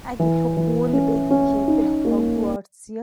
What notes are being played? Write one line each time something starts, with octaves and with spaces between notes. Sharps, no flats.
E3
E3
C#4
C#4
D#4
A#3